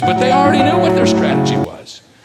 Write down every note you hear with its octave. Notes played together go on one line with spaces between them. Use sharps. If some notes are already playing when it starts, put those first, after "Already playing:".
A2 F#5
F#3
F#3 F#5
A2
A2 F#5
F#3
F#3
A2
F#3
C#3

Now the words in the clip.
But they already knew what their strategy was.